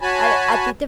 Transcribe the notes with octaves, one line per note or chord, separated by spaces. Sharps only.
F#4 C#5 G#5 A5 B5